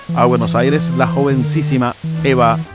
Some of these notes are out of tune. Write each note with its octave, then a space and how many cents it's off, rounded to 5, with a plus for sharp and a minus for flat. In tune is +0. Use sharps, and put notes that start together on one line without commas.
E3 +30
D3 +30
E3 -45